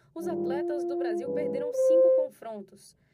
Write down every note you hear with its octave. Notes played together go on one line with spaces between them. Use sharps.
G#2 D#3 G3 F4
G2 E3 G#3 C#4 B4
C5